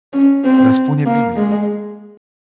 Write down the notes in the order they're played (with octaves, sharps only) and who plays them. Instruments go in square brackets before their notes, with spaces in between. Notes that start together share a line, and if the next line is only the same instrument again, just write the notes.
[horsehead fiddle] C#4
C4
A#3
G#3